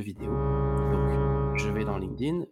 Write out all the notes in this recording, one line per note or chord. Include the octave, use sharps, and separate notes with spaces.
C2 C#3